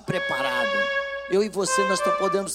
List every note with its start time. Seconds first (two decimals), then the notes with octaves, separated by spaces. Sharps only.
0.09 C#5
1.68 C5
2.00 D5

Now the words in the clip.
preparado. Eu e você, nós podemos